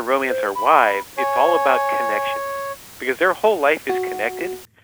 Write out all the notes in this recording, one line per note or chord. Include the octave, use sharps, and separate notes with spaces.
C5
B5
C#5 G#5
F#4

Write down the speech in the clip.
romance our wives, it's all about connections, because their whole life is connected.